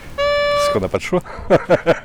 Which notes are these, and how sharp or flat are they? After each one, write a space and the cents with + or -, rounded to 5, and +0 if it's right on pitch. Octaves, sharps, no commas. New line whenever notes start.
D5 -20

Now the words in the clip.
Parce qu'on n'a pas de choix.